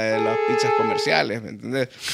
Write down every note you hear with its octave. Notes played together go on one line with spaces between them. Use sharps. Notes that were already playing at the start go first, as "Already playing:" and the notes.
G#4 A4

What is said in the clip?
de las pizzas comerciales, ¿me entiendes?